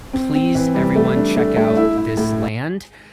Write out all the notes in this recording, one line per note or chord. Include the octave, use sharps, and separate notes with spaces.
C4
C4
E3
G3
A3
D4
A3
A3
E4
E4
A2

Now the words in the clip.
Please, everyone, check out this land.